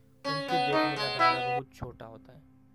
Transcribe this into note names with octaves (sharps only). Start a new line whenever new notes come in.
C#4
B3
A3 D#4
G#3
B3 E4